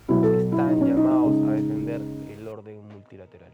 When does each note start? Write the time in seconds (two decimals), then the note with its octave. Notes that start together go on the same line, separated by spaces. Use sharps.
0.09 B2 F#3 E4
0.23 A4
0.52 E4
0.68 D#4
0.81 C#4
0.97 D#4
1.11 D#4
1.24 C#3 G#3